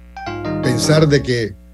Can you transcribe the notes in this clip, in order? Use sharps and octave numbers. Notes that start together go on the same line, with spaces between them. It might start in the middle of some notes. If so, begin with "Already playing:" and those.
G5
G#2 F4 F5
D#3 G3 D#4 D#5
G#2 C#4 C#5
D#3 G3
C#2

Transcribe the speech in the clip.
pensar de que,